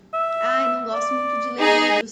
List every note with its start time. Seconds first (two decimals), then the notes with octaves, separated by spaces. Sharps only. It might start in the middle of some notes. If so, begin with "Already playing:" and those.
0.14 E5
0.93 D5
1.59 D#4 G#4